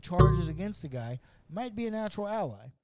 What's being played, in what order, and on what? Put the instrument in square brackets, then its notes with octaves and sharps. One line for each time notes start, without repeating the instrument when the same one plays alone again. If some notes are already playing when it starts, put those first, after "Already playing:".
[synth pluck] B1 A#2 D3 F#4 C6 D6